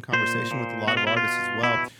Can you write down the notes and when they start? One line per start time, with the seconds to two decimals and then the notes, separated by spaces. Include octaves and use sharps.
0.13 A#2 C5
0.51 A#2
0.87 B2 F#4
0.97 F4
1.07 E4
1.17 F4
1.26 B2
1.63 B2 E4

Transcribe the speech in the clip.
conversation with a lot of artists as well.